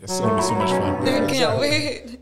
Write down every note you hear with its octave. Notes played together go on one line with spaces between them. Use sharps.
F#3
A3
F#3 E4
D#4
F#3
E4
B2 C#4
G2
B3
G2
A#3
G3 A3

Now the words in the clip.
That's So, going to be so know, much fun. Yeah, I can't wait.